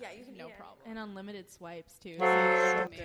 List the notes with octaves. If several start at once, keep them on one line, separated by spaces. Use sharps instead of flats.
F#3 A4 C5 F5